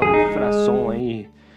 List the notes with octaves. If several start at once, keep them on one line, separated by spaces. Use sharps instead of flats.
G#4
D#4
G#3